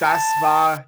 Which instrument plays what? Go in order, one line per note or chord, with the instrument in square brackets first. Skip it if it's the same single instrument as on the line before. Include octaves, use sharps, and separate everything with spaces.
[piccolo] A5